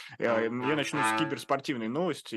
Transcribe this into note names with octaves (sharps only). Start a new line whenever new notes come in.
G#2
A2
A2